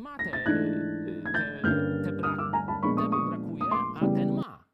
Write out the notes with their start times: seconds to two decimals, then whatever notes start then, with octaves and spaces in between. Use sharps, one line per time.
0.19 A#6
0.33 A6
0.46 G#2 E3 A3 D4 F#6 G#6
1.26 G#6
1.34 G6 A6
1.64 G2 D3 G3 A#3 C#4 F6 G6
2.23 D#6 F6
2.38 D6 E6
2.53 G#5 A#5
2.68 A5 B5
2.83 A#2 F3 G#3 B3 D4 B5 C#6
2.97 C#6 D#6
3.12 C#6 D#6
3.61 D#6
3.71 C6 D6
4.01 C#3 E3 G3 B3